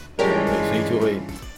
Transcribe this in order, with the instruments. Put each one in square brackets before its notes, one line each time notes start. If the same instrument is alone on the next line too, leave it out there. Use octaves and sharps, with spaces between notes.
[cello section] G2 E3 F4 [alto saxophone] G#3 [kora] C#4 D4 [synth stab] G4 A#4